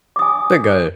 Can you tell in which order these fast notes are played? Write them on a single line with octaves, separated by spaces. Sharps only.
D6 D#6 G#5